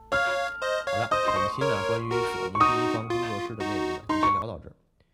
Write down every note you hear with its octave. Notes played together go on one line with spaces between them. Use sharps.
C#5 F5 F6
C5 D#5
C#5 F5
C5 D#5 D#6
C6
C#6
A#4 C#5
F#4 A#4
C#6
D#4 F#4 D#6
F4
D#4 F#4
D#4 C6
C#6